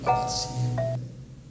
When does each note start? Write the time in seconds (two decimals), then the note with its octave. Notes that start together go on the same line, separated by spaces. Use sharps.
0.06 G#4 B4 D#5 F#5 A#5
0.78 E5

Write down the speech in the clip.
para siempre.